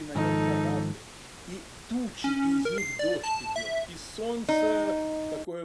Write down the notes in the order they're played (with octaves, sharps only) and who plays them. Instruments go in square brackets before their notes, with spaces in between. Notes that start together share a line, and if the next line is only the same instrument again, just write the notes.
[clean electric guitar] G#2 D#3 F3 [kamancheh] D#4 A4
[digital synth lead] C#4
A#4
C7
D5
A5
E5
[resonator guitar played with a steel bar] D#4